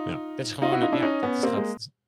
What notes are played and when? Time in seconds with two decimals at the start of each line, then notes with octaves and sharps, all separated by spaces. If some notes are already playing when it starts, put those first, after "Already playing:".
Already playing: D#4 F4
0.62 D#4 F4
0.72 E4 F#4
0.82 D#4 F4
0.92 D4 E4
1.02 C#4 D#4
1.23 B3 C#4
1.43 A#3 C4
1.57 G#3 A#3